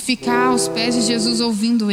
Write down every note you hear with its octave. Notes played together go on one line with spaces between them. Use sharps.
C3 E3 G4
F4
F4